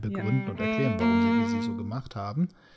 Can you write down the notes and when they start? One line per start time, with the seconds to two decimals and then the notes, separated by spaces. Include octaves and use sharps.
0.18 G3
0.58 A3
0.99 A#3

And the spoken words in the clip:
begründen ja. und erklären, warum sie, wir sie so gemacht haben